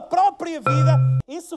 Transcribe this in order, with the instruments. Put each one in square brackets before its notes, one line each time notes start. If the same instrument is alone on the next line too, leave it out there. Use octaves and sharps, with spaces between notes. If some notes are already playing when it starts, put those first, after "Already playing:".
[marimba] C3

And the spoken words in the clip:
própria vida, isso